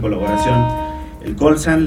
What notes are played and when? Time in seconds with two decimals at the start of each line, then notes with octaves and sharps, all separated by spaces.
0.20 D#4